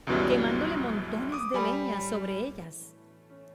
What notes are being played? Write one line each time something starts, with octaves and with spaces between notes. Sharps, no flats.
C#2 F#2 B2 E3 F#3 G3
D6 D#6
G3 G#5 B5